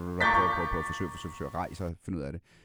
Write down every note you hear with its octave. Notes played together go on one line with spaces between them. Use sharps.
A#5 C#6 D6 G6 A6 B6